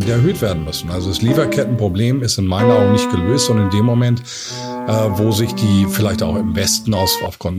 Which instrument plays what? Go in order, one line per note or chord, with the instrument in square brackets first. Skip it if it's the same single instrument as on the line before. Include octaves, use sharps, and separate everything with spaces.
[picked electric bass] C#2 F#2 [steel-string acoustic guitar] C4 G4
[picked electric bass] B1 G#2 C3
[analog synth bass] G#3 [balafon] E4 D5
[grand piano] B3
[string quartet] B2
G3
A2
A#4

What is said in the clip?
wieder erhöht werden müssen. Also das Lieferkettenproblem ist in meinen Augen nicht gelöst und in dem Moment, äh, wo sich die vielleicht auch im Westen aus, aufgrund